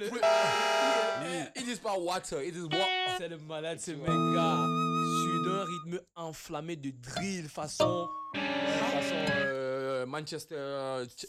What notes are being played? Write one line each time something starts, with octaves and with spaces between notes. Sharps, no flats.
G3 A#3 G#4 E5
F#4
E3 B3 E4 A4 D#6
F5
D#4 D5 D#5 C#6
G3 C#4 D4 G#4
G#5 G#6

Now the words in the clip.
Le, le I et le R. Ils disent pas water, ils disent what. C'est le malade, ce mec, gars. Sur d'un rythme enflammé de drill façon. Ouais, Ah, façon euh, Manchester, euh,